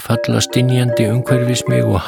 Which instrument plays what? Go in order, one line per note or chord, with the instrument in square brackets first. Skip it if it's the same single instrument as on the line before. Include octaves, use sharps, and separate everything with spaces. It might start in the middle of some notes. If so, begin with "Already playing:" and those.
[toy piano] F4 A#4 D5
C#4
F4 A#4 D5
C#4
F4 A#4 D5
D4
F#4 A4 D5
D4
F#4 A4 D5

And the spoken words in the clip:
falla stinjandi umhverfis mig og